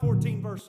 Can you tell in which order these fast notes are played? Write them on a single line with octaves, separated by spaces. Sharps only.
D3 A#2 F#3